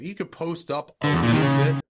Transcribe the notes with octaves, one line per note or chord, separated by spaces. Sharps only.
D3
E2
A#2
D#3
C#3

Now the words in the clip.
He could post up a little bit.